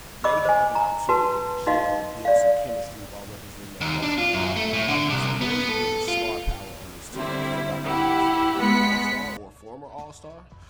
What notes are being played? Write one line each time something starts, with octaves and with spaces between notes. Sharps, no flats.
D#5 B5 D6 E6
C5 G#5
A#5
F#4 B4 A5
D#4 F#4 D#5 F5
D5 F5
D#2
D4
F4
F#2
A3
A2
D3
C2
B3
A4
F4
D3 G3 C4 E4
E4 G4 F#5
G#3 B3 B5 B6 C#7